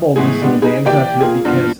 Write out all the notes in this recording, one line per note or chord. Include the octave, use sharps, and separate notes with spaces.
A2 E3 G#3 B3 G#4
G3 G#3 B3 D4
D#4 G#4 B4
E3 A#3 G4 D5 G5
A#3 F4 G#4
G2 E3 B3 F4